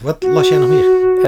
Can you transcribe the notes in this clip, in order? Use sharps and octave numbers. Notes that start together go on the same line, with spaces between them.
F#4